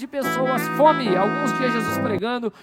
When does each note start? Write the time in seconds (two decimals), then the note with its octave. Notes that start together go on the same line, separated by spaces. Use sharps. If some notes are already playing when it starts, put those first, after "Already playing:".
0.23 E3 A3 C#4 E4 F#4
0.44 E4
0.57 D4
0.65 D#4
0.85 E4
1.05 E3 A3 C#4 D#4 F#4
1.88 G#2 E3 G3 C4 E4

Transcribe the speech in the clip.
de pessoas, fome. Alguns dias Jesus pregando,